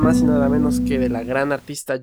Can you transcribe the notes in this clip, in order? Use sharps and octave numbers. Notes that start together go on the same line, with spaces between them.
B1 A2 B3